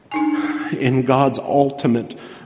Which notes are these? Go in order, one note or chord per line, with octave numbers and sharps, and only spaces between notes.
D4 D#4 G#5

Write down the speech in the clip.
in God's ultimate